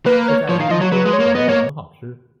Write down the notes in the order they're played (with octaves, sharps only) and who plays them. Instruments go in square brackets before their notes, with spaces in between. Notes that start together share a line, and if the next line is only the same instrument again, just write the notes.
[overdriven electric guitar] A#3 [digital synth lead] B4
[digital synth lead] B4
C#5
[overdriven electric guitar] F3 [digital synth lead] C#5
[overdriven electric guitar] D#3 [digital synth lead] F5
[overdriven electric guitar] F3 [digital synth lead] D#5
[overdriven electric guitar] F#3 [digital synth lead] C#5
[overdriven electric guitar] F#3 [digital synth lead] B4
[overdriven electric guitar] G#3
[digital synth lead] C#5
[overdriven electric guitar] A#3
[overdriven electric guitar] B3 [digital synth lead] D#5
[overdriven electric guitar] A#3 [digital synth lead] C#5